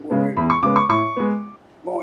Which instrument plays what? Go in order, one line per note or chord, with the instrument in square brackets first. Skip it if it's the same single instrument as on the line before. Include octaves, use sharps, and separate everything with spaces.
[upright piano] C#3 G#3 B3
E2 B5
C#6
C#3 G#3 B3 D6
C#6
A2 C#6
G#3 B3